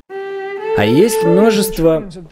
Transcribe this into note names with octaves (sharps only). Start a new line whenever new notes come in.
G4
A4
A4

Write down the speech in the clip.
А есть множество